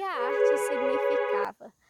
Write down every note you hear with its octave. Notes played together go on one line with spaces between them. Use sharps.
G#4 B4 C#5